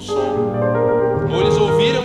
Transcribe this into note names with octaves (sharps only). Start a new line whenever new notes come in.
D4 G#4
G4
G#4
A#2
D5
D4 C5
A#4
A#2 A#4
G4
D#2 G4
A#4
D#2 G#4
D#2 A#4